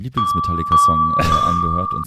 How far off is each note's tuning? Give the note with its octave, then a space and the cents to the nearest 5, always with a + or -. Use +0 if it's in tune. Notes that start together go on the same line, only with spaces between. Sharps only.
D6 -20
D6 -30
D6 +30